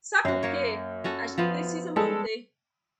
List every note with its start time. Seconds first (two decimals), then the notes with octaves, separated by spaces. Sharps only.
0.25 F#2 F#4 F5
0.43 A#3 C#5
1.04 C#4 F#4 A4
1.38 F3 B3 F4
1.96 G3 G#3 A4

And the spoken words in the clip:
Sabe por quê? A gente precisa manter